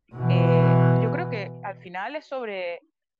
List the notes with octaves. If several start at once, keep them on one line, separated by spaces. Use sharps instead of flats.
B2 E3